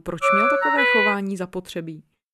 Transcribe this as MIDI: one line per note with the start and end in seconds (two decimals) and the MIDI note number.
0.22 0.81 73
0.22 0.54 86
0.22 0.81 88
0.22 0.81 90
0.62 0.76 82
0.78 1.11 71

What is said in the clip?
Proč měl takové chování zapotřebí?